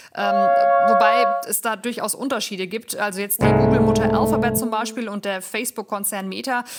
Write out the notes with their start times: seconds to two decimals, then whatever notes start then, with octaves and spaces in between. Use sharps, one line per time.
0.21 C#5 F5
3.41 C2 G#2 G#3 A3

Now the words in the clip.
Ähm, wobei es da durchaus Unterschiede gibt. Also jetzt die Google-Mutter Alphabet zum Beispiel und der Facebook-Konzern Meta.